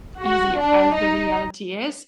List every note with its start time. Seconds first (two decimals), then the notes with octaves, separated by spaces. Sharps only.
0.23 F#4
0.60 D4
0.97 D#4